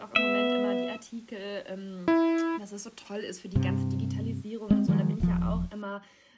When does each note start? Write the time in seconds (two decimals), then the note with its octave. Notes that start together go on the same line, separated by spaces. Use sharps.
0.16 B3 E5
2.08 E4
3.55 G2 C3
4.70 G#3 C4
4.88 D#3 F3 F#3 G#3
5.20 D#1 F3